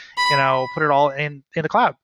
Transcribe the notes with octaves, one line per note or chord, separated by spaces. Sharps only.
B5